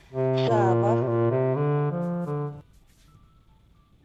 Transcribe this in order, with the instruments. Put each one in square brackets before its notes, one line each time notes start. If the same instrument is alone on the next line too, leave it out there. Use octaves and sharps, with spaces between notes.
[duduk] C3
A#2
A#2
C3
A#2
C3
D3
F3
D3